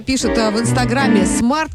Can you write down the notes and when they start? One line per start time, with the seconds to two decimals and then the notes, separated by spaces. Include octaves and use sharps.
0.22 C#4 D#4 E4 G4 A#4 C#5
0.63 B2 B3 D4
0.97 G#3 A#3 C4 D4 E4 A4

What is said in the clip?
пишет а, в Инстаграме «Smart